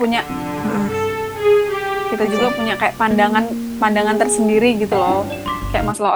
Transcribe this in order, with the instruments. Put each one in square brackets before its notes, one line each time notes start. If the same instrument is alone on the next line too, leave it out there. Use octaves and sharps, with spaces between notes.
[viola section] D3
A4
G#4
G4
D5
[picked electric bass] A#3
[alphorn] G#4
[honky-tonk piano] B1 F2 [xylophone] F#5 G5
[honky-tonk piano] F3 C#4 D4
[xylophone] D5 E7
[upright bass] F#3 [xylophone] C6 D6 B6
[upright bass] G1
[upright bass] C#2 B2 [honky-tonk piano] D#4 F5 F7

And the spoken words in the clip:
punya kita okay. juga punya kayak pandangan pandangan tersendiri gitu loh kayak masalah